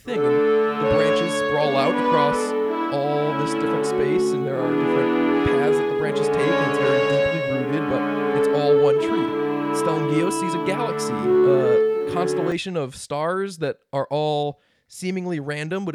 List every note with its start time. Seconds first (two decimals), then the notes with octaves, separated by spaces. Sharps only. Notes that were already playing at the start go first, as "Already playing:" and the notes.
0.09 D3 A3 D4 A4
0.83 C#5
1.57 G#3 B3 D4 C#5
1.94 B4
2.31 A4
2.68 E4
3.05 D3 A3 C#4 E4
3.79 F#4
4.54 E3 B3 D4 G#4
5.28 G#4
5.65 G#4
6.02 D3 G#3 C#4
6.39 C#5
6.76 C#5
7.51 D3 G#3 C#4
8.25 A4
8.61 A4
8.99 D3 G#3 D4 E4
9.37 E4
10.48 D3 A3 D4
11.22 F#4
11.59 A4
11.95 D3 F#3 C#4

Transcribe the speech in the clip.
thing. And the branches sprawl out across all this different space, and there are different paths that the branches take, and it's very deeply rooted, but it's all one tree. Stellan Gios sees a galaxy, a constellation of stars that are all seemingly random, but